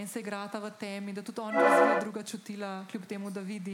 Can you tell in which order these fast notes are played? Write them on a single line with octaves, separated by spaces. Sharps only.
E5 C#4 B4 F4 D5